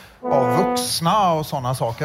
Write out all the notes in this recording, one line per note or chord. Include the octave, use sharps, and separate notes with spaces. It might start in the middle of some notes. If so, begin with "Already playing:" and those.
A2 F3 A3 B3